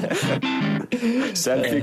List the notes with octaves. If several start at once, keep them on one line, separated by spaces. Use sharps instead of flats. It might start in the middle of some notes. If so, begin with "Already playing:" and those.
C3 D#3 F#3 A3 C#4 A#4
C4 E4 A5
D#3 G3 G#3 C#4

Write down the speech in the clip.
Selfie eh.